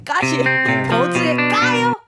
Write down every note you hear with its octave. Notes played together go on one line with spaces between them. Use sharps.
C3
C4
C3
F3
B2
D4
B2